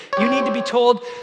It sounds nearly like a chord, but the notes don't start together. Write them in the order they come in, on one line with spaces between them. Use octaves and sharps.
C#5 G4 C4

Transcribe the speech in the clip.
You need to be told,